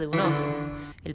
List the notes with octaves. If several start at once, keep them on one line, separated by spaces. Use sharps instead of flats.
E3
C#3
D3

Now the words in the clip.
de un otro. El